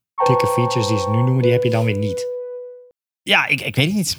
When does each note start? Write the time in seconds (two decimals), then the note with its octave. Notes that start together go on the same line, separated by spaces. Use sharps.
0.18 B4 C5 G5 A5 A#5 C#6
1.43 B4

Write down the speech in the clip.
dikke features die ze nu noemen, die heb je dan weer niet. Ja, ik, ik weet het niet.